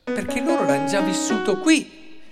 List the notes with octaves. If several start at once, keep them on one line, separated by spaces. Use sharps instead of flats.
B3
C#4
C#4
C#4
D#4
F#4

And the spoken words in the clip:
Perché loro l'hanno già vissuto qui,